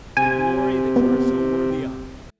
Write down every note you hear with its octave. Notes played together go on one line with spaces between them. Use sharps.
C3 G#5
B3